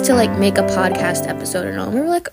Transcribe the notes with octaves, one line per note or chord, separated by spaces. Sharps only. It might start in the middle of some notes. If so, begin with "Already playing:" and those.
Already playing: G3 C4
G2
G2
G3 E5
C4
G5
D3 E5